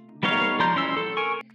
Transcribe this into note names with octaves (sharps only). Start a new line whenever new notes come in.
G3 B3 D#4 C#5 F5
F3 D5 A#5 C6 G6
E3 C#4 C6 E6
A4
A#4 G#5 C#6